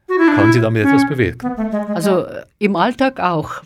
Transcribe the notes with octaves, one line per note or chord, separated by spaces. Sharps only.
F#4
E4
D4
E4
C#4
B3
A3
G#3
G#3
G#3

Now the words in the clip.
kann sie damit etwas bewirken. Also äh, im Alltag auch.